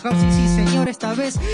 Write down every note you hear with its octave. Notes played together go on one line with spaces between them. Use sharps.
F3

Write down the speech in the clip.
hop. Sí, sí, señor, esta vez